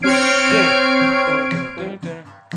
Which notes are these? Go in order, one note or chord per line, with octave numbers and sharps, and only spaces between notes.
C4 C#5 F6 G#6 C7 D7